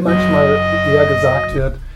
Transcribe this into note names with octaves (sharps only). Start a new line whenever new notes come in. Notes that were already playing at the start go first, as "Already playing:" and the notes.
F#1 F#3 D#5